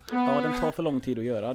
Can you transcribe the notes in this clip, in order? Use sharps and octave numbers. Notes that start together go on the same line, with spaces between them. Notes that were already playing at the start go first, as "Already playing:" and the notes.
B3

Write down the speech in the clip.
ja. Den tar för lång tid att göra.